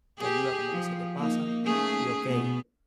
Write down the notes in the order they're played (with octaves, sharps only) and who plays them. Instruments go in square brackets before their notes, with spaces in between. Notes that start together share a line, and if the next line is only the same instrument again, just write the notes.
[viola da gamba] G4 G#4
F3
A#3 D#4
A3 C#4 G#4
B2 B3